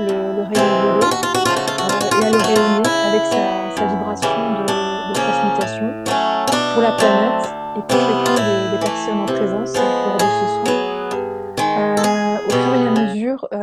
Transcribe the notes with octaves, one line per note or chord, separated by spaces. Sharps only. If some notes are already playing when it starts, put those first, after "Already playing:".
Already playing: E4
F2
C3 E3 G#3 C4
D#2 F4
F#4
F4
F#4
C#3 F3 A3 F4
F#4
F4
F#4
C#3 F4
F#4
F4
F#4
F4
F#3 A3 F#4
F4
C#3 E4
F#3 B3
F#2
C#3 E3 G3
F#2 D4
C#3 F3 A#3 C#4
A2
F#3 A3 C#4
C#4
B2 D4
F#3 A3 C4
D2
C3 E3 G3 B3
F4
A2 E4
E3 A3
C3
F3 G#3 B3
A2 G#4
F#3 B3
G2
D#3 G#3
A4
E2 G#4
B2 G3 B3
C#3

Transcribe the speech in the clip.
le, rayon violet euh, et à le rayonner avec sa, vibration de, transmutation pour la planète et pour chacune des, personnes en présence lors de ce soin. Euh, au fur et à mesure,